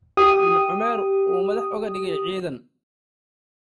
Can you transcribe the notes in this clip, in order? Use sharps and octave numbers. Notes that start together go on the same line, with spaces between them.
G4 D#6